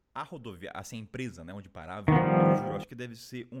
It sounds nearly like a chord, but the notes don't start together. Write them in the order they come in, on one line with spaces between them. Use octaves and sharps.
D#3 B3 F3 G3